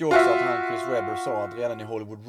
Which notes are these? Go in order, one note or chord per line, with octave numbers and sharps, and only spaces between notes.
F4 F#4 E5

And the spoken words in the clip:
ju också att han Chris Webber sa att redan i Hollywood